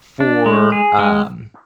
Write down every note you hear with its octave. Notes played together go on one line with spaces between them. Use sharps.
D4
G#3
G#4
G#3